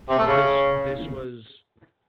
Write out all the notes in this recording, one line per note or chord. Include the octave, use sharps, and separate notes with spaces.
C3
A3
C#3